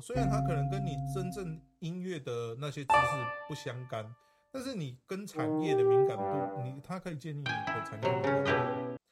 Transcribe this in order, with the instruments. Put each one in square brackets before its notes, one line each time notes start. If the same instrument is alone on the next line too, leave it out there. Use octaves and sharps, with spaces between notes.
[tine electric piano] G#1 C#3 C4 F5
[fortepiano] D5 A5
[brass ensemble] D#3
G4
G2
[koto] G5 G#5
E4
C3 F#3
C#3 C#4
B2 E4 G4 B4 D#5